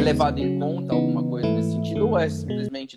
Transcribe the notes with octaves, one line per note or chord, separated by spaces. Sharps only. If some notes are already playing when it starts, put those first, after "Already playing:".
Already playing: D#2 C#3 G#3 B3 D#4
C#3 F#3 C#4
C#3 E3 B3 D#4
G#2 E3 A3 E4
F#2 D#3 A3
B2 G#3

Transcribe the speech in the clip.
levado em conta alguma coisa nesse sentido ou é simplesmente